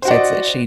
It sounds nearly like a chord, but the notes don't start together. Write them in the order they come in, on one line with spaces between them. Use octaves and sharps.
C5 F#4 F#5 D5 D#5